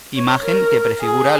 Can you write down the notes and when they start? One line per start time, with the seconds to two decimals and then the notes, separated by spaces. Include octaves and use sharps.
0.16 C#5
0.43 A#4
1.00 G#4